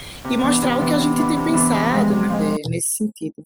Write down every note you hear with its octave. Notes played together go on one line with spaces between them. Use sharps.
C3
E3 B3 D4
C3
E3 B3 D4
C3
E3 B3 D4
C3
E3 B3 D4
C3
F3 G#3
C3
F3 G#3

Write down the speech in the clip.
e mostrar o que a gente tem pensado né, é, nesse sentido.